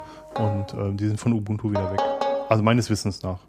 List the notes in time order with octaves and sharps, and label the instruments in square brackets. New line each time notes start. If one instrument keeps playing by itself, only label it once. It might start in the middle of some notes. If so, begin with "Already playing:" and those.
Already playing: [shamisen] D#4
C#4
D#4
C#4
C#4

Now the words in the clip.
Und äh, die sind von Ubuntu wieder weg. Also meines Wissens nach.